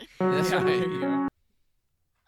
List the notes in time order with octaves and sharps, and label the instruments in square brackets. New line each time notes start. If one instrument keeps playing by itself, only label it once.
[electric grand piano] F#3
F#4
C#4